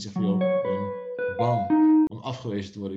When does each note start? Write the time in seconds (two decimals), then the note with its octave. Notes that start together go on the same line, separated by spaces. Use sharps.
0.16 F#3
0.41 C#5
0.65 B4
1.19 B4
1.39 F5
1.70 D#4